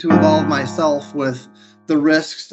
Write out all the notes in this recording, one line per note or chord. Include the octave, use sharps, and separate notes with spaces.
G#2 F3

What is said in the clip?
to evolve myself with the risks